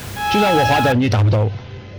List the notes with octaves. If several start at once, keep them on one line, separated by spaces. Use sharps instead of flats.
G#5 E6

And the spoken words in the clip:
就算我滑倒你也打不到我，